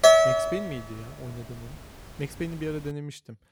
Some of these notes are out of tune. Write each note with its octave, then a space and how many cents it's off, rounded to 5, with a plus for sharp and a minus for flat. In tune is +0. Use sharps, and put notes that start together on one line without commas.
C#5 +45 E5 -25